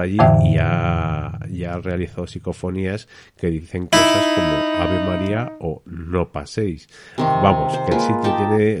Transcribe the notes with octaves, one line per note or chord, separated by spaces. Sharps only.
F2 A2 D3 E3 E5 G5
D#4 E4
C3 D#3 C4
C5
G#3 A#3 F4 B4
D#4 G4 G5 A5